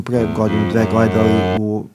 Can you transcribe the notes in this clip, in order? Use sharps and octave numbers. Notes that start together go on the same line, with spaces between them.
E2
F2
F#2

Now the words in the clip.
pre godinu, dve gledali u